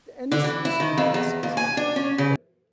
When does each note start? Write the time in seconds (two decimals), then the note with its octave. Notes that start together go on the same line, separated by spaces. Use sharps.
0.32 D3
0.44 E3
0.65 E4
0.80 D#3
0.98 F2
1.14 E2
1.43 D#2
1.57 G#5
1.77 D4
1.96 C#4
2.18 C#3